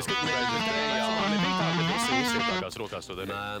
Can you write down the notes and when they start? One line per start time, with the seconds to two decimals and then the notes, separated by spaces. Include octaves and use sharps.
0.08 B3
0.26 B3
0.48 A#3
0.60 A3
1.18 G3
1.27 G#3
1.38 F3
1.44 F#3
1.61 E3
1.73 F3
1.78 E3
1.94 A#3
2.02 B3
2.11 C4
2.20 B3
2.28 A#3
2.39 A#3
2.51 F#3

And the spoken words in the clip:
Beidz bet uz tajā vecumā nebija tā, ka druskuļi izstieptākās rokās to darīja.